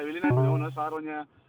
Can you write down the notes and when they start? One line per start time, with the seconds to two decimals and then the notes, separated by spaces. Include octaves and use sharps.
0.24 D4
0.30 B2
0.37 C3